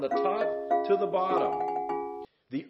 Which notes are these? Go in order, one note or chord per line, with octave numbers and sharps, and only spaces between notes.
C#4 F4 G#4 F5
D#5
C#4 F4 G#4 F5
C#4 F4 G#4 F#5
G#5
F#5
G#5
F#5
G#5
F#5
C#4 F4 G#4 G#5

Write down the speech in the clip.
the top to the bottom. The